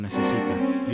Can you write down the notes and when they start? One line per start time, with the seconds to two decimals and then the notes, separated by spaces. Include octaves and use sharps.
0.12 G3 A#3 C4 D4 F#4
0.55 C4 C#4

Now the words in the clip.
necesitan. Y